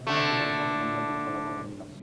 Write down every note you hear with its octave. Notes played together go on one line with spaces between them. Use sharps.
D3 A3